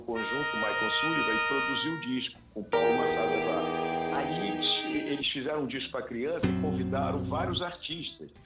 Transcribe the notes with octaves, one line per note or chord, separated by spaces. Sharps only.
A#4 D#5
E2 D#4 G4 G#4 A#4 G5
A#1 F#2 F#3 C4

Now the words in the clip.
conjunto, o Michael Sullivan, e produziu o disco com o Paulo Massadas lá. Aí eles fizeram um disco para criança e convidaram vários artistas